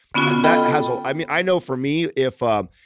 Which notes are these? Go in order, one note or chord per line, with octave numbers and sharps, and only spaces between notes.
D3 B3 C#4 F4 F#4
F4 A4 D#5 G5 B5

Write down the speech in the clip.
That has a. I mean, I know for me, if um,